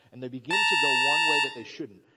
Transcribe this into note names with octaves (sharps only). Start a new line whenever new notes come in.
A5 A#5